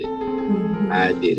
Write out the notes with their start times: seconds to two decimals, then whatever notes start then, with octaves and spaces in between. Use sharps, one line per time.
0.04 C4 A4
0.21 G#4
0.27 C4
0.38 G#4
0.50 G#3
0.56 A4
0.73 F3 A#4
0.97 C4 A#4